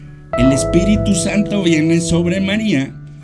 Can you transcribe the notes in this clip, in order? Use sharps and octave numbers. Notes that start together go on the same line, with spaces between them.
D1 G#1 E3 E5
G#2
F#2